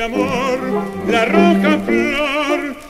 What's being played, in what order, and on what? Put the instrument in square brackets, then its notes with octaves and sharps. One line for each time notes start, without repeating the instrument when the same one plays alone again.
[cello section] G2 D#3 E3 F#3 A3 E4
G3 G4
G2 F#3 A3
G3 G4